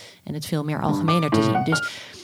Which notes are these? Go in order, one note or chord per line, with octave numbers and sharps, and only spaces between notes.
G2
D6
A2
F#5
F6